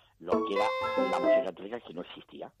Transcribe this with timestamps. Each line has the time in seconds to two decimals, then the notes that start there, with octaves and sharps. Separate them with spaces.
0.32 A#3 E4 A4 C#6
0.56 C5
0.81 A5 E6 G#6
0.97 G3 C4 G4
1.24 D#4 E5